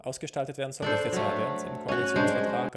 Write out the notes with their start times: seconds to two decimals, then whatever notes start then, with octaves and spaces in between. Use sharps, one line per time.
0.82 D4 A4 C5
1.13 F#3 A3
1.88 C#4 F#4
2.16 G#3 D4 C5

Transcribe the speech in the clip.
ausgestaltet werden soll. Das wird zwar erwähnt im Koalitionsvertrag,